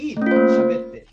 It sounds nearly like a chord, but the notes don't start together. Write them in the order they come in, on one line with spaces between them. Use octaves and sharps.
A3 C#4 F4 C5 A#3